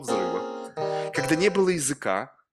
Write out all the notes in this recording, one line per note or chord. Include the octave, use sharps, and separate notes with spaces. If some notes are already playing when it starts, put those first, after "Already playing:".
A#3 C4 C#4 F4 G#4
D#3 G3
B4 C5 E5 G5